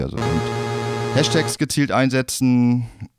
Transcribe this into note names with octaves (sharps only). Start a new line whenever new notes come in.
A#2 G#4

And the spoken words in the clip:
Also und Hashtags gezielt einsetzen,